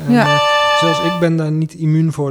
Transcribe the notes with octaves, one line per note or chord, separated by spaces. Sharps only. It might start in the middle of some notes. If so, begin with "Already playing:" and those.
D5 A5